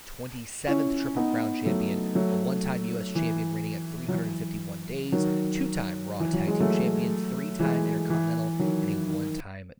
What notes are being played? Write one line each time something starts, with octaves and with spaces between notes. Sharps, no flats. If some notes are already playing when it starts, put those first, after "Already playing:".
C#4 E4
B3 D#4
F#3 A3
F#3 A3
E3
F#3
E3
D#3 F#3
E3
F#3
G#3
F#3 A3
E3 G#3
E3
D#3 F#3
D#3